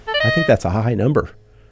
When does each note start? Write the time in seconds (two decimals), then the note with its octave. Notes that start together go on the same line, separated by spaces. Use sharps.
0.08 A4
0.14 D5
0.20 D#5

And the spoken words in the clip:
I think that's a high number.